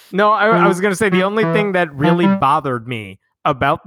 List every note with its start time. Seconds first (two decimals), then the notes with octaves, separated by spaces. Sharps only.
0.51 F3
1.12 F#3
1.42 E3
2.03 F3
2.23 G3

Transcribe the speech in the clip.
No, I, I was going to say the only thing that really bothered me about